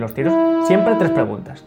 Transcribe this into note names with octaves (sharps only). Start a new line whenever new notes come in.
E4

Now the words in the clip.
los tiros. Siempre tres preguntas,